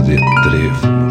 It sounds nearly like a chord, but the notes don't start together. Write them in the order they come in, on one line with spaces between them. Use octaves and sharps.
D#7 A#5 B5 D7 F6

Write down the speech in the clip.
de trevo no